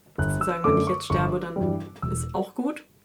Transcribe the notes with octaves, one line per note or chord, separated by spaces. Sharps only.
G1 F#6
E6
F#2 D3 A3 D6
C#6
G1 C#6
G2 E3 G3
E1 E6